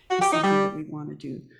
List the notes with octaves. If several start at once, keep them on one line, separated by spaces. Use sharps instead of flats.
F#4
G4
D#4
G3